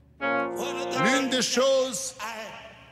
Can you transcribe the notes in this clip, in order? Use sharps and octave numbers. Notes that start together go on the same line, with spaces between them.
A#2 F3 A#3 C#4
C4